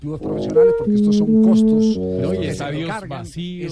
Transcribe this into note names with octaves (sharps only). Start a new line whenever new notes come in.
G#1
A#4
G#3
A3
F#2